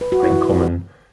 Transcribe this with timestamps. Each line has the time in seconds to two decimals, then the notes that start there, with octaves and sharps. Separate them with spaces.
0.01 B4
0.12 F#4
0.23 E4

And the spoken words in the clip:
Einkommen,